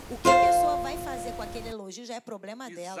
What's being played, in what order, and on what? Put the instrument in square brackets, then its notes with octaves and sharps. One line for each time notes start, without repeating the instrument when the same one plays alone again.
[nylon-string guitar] F4 C5 F5